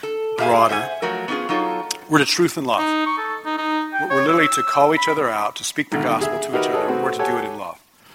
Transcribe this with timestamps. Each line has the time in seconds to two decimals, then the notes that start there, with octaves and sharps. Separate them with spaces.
0.03 A4
0.38 A#2 G4 G#4 E5 F5 G#5
0.69 C5 E5 F#5 G#5
1.02 F3 F#3 A3 A#4
1.28 B3 C#4 D#4 F4 G#4
1.49 F#3 D#4 F4 A4 C#5
2.78 D#4
3.06 C#6
3.18 A4
3.46 D#4
3.58 D#4
3.93 G5
4.10 C#5
4.28 E6
4.97 B5
5.92 G#1 B2 D3
6.21 G#4 E5
6.53 D#4 F#4 G4 A#4 B4 E5
6.73 D#4 G#4 A4 B4 C#5
6.87 A3 C4 F#4
7.19 G4 A4 C#5 F#5 G#5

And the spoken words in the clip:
broader. We're to truth and love. We're literally to call each other out, to speak the gospel to each other, and we're to do it in love.